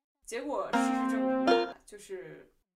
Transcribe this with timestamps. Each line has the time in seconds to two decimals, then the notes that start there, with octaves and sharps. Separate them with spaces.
0.73 A#3 C4
1.47 F4 A#4